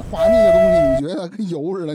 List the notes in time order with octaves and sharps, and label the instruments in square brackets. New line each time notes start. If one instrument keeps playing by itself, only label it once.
[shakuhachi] E5